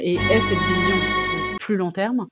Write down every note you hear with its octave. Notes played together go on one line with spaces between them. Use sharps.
G1 G#2 F#4 C#6 A#6 C#7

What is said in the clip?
et aient cette vision de plus long terme.